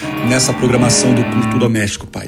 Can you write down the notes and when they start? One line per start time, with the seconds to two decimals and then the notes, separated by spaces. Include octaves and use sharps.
0.02 C#3 D#4
0.23 G4
0.41 D2
0.73 G#3 D4
1.13 A2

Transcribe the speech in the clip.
nessa programação do culto doméstico, Pai.